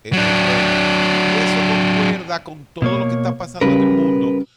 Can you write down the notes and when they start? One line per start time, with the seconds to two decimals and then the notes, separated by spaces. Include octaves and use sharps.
0.13 F#3 D4
2.82 B2 A#3 C#5
3.61 C#3 G3 A#4 B4